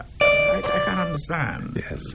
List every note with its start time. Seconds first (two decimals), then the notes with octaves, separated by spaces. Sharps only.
0.21 D5 D#5
0.63 D5